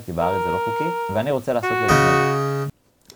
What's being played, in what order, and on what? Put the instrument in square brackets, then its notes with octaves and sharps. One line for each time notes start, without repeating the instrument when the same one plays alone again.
[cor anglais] A#4
F#4
[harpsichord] C#3 D#4